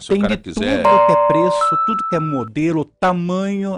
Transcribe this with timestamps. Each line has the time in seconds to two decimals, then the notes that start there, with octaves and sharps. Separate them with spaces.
0.85 D5 A#5 C6
1.61 E6